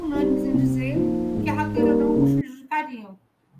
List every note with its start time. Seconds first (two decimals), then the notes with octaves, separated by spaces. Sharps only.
0.14 G3 C4 D#4 G4
0.54 C3
0.94 F3 A#3 D#4
1.35 G#2
1.76 G3 A#3 D#4 A#4
2.16 C#3